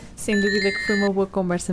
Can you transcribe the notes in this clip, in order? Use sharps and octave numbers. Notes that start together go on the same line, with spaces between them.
A6
A#6
C7
A#6
A6